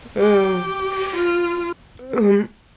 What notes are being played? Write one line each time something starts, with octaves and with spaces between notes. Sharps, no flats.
G4
F4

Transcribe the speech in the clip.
Øhm, øhm,